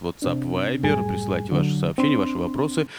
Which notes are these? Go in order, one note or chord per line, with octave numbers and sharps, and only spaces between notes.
C3 C4 D4
C#2 F#2 A2 G3 G#4 G#5
D3 F#3
C4 D4 C6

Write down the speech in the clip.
WhatsApp, Viber. Присылайте ваши сообщения, ваши вопросы